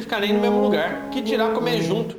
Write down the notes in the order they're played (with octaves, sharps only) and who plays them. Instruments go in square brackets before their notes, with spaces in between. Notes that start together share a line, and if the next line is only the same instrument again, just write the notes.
[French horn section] G#3
C#4
A3
E3